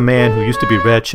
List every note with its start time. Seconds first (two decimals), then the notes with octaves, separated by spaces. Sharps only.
0.17 A4
0.55 C#5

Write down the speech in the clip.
man who used to be rich,